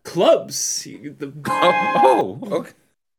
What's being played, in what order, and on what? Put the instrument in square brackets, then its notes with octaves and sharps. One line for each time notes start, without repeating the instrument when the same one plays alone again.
[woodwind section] D4 C5 C6 [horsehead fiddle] G#5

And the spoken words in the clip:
clubs, the, Oh, oh okay.